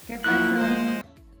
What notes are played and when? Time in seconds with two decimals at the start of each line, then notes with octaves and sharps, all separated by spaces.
0.24 F3 F#3 A#3 E4 F#6
0.57 G#3 C5